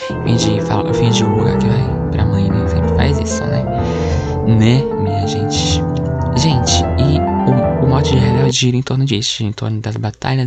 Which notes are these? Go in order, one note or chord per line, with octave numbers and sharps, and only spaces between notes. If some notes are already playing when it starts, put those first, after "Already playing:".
Already playing: C5
E1
E3
E3
E3
E3
A#2 A#4
G3 A4
A#2 A4
C2 A#4
G3 A4
C2
E2
D3
E2
G3
E2
E2
A3 A#4
A3
A3 E5
A3 C5
D5
C2
E5
A#2 F5
E2 A4
D3 A#4
F1 C5
F1 A4
A3
A3
A3 A#4
D3 A4
D3 F5
A3 G5
D3
E2
E2
C3
C3
E2 A#5
F1 A5
E2 G5
F2 F5
F2 E5
F2 E5
G3 F5
A5
G3
G5
D3 D5
E2 E5
A#4
D3
A4
D3 A#4
G3 A4
A4
A#4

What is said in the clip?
fingir, fala, fingir o lugar que vai pra mãe, né? Sempre faz isso, né? Né, minha gente? Gente, e o, o mote de realidade gira em torno disso, em torno das batalhas